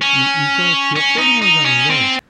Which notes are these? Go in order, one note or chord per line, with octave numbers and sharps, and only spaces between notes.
C#4
C#4
D#4
D#4
C#4
C4